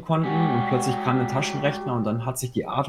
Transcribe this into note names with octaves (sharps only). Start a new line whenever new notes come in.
G3 G#3 F#4 G4 G5